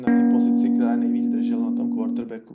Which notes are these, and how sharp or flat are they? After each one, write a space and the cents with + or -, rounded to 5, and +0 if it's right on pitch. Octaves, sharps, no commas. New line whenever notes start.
A#3 +35 C#4 +35